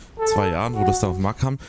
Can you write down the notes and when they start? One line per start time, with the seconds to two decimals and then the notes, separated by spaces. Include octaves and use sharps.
0.19 A4
0.74 F#4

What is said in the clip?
zwei Jahren, wo das da auf den Markt kam.